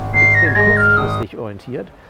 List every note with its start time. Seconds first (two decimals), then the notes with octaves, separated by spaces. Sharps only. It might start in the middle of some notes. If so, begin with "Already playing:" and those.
Already playing: G#1
0.14 G#1 C7
0.35 A#6
0.46 G#6
0.55 G#3 A#6
0.77 F6
0.97 G#1 D#6